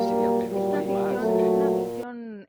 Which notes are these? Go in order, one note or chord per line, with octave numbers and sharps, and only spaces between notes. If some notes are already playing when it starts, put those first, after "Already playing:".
Already playing: A#2 F#3 G3 A#3
G3
G3
F#3 A3